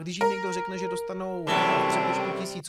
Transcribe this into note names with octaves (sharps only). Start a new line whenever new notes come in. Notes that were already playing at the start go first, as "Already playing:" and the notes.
A#4
F#2 A2 C3 E3 G3 A5